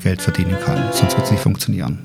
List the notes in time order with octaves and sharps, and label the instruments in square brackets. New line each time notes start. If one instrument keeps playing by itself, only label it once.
[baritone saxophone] D4 [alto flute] B4
[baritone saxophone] F4
[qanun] C#4 E4 G#5
C3 B5 D6